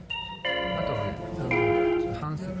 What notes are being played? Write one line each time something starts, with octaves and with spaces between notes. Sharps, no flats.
A#5
C#3 F4 C5 D5 F5 B5
A2 D#4 C#5
A2 F3
E4 F4 G#4 F5 G5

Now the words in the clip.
あとねあの反省